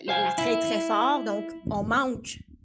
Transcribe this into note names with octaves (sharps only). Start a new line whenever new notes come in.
C5 F5 G#5
E4